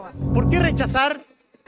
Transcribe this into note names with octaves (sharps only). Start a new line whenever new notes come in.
F#1 C2